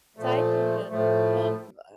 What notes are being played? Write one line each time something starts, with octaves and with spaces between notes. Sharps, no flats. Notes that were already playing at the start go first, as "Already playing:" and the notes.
A#2 F3 A3
A2 F3 A3